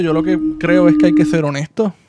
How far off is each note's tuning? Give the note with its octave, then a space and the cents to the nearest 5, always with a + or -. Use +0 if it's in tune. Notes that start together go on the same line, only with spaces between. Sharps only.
D#4 +0
D#4 -45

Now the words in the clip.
Yo lo que creo es que hay que ser honesto.